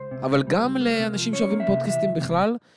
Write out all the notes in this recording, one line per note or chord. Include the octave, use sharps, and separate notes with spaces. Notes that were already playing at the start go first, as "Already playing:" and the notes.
Already playing: C#2 C5
C3
C#2
G3
C#2
A#3
C3
F3
C#4 C#5
A#3
E5
C3
E3 E5
C#2
C3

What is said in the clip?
אבל גם לאנשים שאוהבים פודקאסטים בכלל,